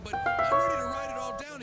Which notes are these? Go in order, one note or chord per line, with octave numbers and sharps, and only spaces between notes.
G5
F5
E5
C#5